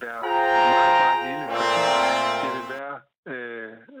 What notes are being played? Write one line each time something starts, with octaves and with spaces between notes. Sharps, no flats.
F4 G#4 C5 G5 A#5
A#2 A3 C4